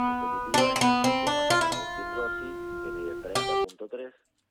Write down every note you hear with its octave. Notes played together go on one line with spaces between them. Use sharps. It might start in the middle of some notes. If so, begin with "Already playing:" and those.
Already playing: B3
D4
C4
C4
B3
C4
D4
F4
E4
F4
G4